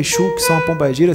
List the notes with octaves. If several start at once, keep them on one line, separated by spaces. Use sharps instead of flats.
A#4
B4